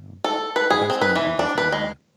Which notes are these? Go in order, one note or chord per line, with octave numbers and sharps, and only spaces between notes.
A4
B4
G#4
C4
B4
E3
D4
B4
G#3